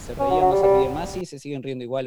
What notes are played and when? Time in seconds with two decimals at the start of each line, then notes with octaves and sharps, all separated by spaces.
0.19 C#4
0.30 F#3
0.41 F#3
0.52 G3
0.63 G3